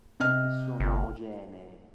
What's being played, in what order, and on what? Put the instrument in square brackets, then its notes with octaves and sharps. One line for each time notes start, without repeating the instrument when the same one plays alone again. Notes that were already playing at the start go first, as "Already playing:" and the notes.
[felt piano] C3 D#5 F6
[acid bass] G1